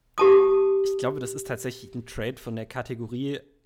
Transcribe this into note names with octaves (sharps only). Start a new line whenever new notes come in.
G4 A5 D#6